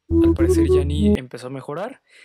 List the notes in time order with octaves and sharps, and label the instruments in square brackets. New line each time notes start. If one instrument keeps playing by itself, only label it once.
[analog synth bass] E2 [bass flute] E4
[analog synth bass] E2
[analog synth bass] E2 [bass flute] E4
[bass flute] F#4
E4
F#4
G#3